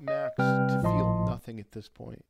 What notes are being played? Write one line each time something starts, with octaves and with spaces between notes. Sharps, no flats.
D#5
C3 G3 C4 B4 G5 F6
G#1 A2 F3 D#5 A5 C6